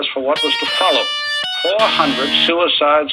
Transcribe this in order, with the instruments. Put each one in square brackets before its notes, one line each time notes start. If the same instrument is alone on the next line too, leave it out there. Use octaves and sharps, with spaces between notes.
[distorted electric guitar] A#4
D5
F#5
A#3 D#4